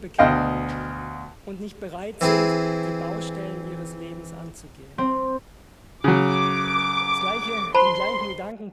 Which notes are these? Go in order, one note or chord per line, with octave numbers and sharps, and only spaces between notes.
D2 B2 D#5 F5 G5
E3 C4 E4 G#4
C4
C#3 F#3 D6
C5 A5 B5 C6